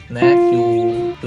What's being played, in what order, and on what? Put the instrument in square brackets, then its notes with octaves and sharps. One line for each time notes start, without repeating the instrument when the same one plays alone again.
[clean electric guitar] F4